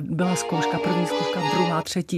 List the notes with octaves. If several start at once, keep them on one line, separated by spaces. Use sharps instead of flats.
A#3 F4 G#4 A#4
A#3 D4 F#4 A#4
D4 G#4
D4 G#4 B4
D4 G#4 A#5